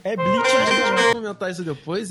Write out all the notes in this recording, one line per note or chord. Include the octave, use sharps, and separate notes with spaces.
C5
A#4
C4 C5
A#3
C4
A#4
C5
A#3